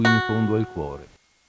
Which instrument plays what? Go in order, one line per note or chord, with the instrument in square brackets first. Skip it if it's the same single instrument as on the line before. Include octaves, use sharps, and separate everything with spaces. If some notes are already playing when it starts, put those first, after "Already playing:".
[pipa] F#4